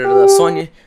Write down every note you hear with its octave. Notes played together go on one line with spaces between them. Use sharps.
G4